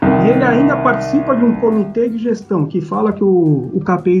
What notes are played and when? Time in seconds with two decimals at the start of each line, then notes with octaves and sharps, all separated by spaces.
0.02 C2 D#3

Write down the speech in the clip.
e ele ainda participa de um comitê de gestão que fala que o, o KPI